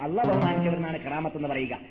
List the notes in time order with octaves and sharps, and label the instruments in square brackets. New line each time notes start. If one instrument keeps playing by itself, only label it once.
[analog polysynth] C#3
C3
F3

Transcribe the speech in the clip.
അള്ള ബഹുമാനിച്ചവരെന്നാണ് കറാമത്ത് എന്ന് പറയുക.